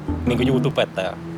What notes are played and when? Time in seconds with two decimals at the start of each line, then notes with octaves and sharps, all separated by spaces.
0.08 E2 D4
0.26 D3 B3
0.39 D3 C4
0.53 B3